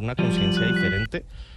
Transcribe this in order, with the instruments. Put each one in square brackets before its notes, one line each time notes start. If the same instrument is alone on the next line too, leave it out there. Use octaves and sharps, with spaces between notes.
[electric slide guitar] F3 G3 [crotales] D#7
[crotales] F#7
F#6
B6